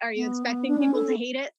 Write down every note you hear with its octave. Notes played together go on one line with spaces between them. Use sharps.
B3
B3
D4
C#4
A4